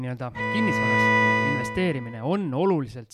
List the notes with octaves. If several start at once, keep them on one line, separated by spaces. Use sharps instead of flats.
A2 B4